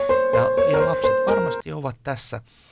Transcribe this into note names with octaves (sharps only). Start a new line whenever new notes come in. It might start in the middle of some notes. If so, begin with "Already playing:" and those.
Already playing: C#5
C5
C5
C#5
A#4
C5
C5
A#4